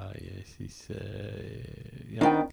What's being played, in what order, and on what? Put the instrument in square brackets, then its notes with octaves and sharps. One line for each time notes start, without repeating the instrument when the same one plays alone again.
[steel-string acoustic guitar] D#3 B3 G5 [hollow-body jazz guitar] C4 D4 D#4